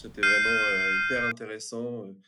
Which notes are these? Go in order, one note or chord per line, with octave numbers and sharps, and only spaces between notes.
F6 G6 C7 D#7